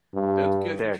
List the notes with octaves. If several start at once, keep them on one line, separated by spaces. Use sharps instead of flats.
G2